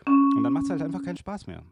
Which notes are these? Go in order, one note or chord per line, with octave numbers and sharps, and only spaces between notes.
C#4